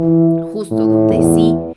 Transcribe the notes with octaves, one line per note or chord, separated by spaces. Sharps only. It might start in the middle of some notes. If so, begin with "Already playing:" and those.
Already playing: E3
A2
E2